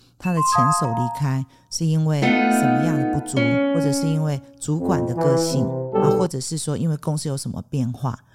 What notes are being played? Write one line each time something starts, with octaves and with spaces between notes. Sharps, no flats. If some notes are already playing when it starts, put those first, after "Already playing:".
E7
C6
F5 A5 C6 D#6 G#6
A#5
A3 B3 D#4 F4 F#5
C#4
F2
E3
C3
B1 G3 G4 A4